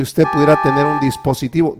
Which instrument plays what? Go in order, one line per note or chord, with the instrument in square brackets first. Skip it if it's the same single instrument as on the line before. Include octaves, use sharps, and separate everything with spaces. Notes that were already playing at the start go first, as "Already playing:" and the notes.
[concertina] G4 G#5 [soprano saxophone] A5